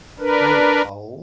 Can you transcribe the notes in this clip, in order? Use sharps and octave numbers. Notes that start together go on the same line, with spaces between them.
D4 A#4 B4